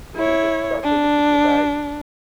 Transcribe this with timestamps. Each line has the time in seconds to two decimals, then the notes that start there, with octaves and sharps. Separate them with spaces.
0.16 E4 C#5
0.84 D4